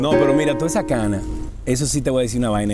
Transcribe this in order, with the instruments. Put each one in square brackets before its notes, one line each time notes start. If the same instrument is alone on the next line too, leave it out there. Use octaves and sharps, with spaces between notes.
[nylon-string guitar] D#4 F4 G4 A4 C#5